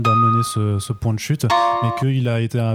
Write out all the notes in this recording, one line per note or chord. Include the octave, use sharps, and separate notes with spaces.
D#6
F4 D5 A#5 C#6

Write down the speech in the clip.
d'amener ce, ce, point de chute mais qu'il a été